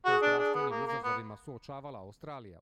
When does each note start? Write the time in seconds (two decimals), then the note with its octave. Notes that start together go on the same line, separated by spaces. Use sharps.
0.05 F#4 G#4
0.22 D4
0.38 D4
0.54 B3
0.71 A#3
0.86 A#3
1.03 B3